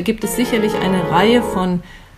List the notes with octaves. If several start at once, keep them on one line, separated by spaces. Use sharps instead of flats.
F3 A#4
A4
D3 G#4 A#4
D#2
G#3 B4 C#5
F3
D3
D#2
G#3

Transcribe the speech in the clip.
gibt es sicherlich eine Reihe von